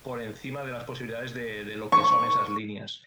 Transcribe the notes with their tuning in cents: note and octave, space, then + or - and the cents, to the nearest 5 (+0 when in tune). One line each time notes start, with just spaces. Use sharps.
C#6 +5